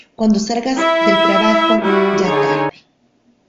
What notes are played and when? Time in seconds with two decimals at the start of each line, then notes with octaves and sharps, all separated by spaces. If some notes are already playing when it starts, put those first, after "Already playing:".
0.77 E4 E5
1.81 G3 E4 F#4
2.25 D3 D#4 G#4 C#5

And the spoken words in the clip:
cuando salgas del trabajo ya tarde.